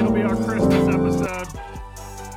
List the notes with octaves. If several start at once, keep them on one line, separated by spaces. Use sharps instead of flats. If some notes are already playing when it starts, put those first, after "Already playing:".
Already playing: A2 G3 A#3
F2 D3 G3 C4